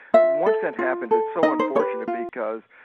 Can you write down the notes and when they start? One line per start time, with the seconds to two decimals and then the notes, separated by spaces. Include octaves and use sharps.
0.14 F4 E5
0.46 A4
0.79 F4
1.11 A4
1.43 D#4 D#5
1.59 C5
1.75 G4 C#5
1.79 B4
2.08 F4